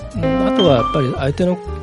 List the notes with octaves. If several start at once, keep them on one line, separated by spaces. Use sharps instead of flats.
C4
G7
D6